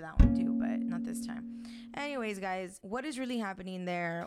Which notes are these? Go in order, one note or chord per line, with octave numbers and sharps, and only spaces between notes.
A#3 C#4